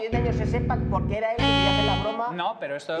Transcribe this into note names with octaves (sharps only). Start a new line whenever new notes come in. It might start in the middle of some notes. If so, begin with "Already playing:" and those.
A1 D2 B2
A1 C#4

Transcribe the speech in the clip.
10 años se sepa porque era él que quería hacer la broma No, pero esto...